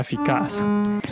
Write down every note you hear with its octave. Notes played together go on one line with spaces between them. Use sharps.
D4
G#3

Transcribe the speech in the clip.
eficaz.